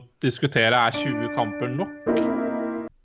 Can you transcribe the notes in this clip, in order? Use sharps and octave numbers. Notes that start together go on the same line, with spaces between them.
D4 D7
A#3 C4 D#4 E4 A#4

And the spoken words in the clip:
diskutere er 20 kamper nok.